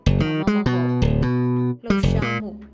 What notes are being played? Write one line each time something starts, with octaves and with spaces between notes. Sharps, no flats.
F#1
D#3
G#3
B2
D1
B2
G3
F1
A#2